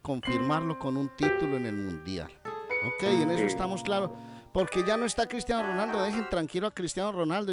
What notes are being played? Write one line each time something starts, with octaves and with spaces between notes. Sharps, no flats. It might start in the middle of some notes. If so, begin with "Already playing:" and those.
C4 C7 F#7
G4
G#4 A4
B4 C#7
A#2 C#3 A#3 C4
B4 D5
G4 G#4 D5 D#5
B3
D4 F#4 C#5 E5 G#5
A3 D#4 F#4 G5
F#4 G4 C5 E6 F6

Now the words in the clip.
confirmarlo con un título en el Mundial. Ok, en eso Sí. estamos claros. Porque ya no está Cristiano Ronaldo, dejen tranquilo a Cristiano Ronaldo.